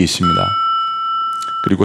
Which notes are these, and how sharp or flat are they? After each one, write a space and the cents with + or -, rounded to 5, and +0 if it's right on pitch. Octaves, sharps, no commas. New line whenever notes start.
E6 +20